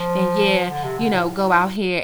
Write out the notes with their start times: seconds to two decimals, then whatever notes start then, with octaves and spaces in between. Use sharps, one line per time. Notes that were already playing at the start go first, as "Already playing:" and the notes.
Already playing: F3
0.69 D3
0.84 C3
0.98 D3
1.13 A2
1.43 A2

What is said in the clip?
than, yeah, you know, go out here